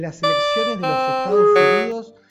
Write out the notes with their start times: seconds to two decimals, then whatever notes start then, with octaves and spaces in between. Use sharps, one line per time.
0.23 D5
0.83 C4
1.29 G#4
1.55 F#3